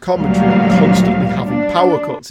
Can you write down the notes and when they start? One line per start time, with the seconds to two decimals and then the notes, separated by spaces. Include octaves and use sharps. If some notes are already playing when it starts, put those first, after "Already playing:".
0.14 D2 A#2 F#3 G3 F5
1.44 D4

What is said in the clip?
commentary on constantly having power cuts